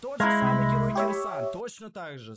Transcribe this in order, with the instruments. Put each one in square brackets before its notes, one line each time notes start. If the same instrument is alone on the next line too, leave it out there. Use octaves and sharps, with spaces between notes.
[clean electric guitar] G#3 E4 [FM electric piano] F5 A#5 G#6
[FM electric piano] C2 B5
G4 C#5 E5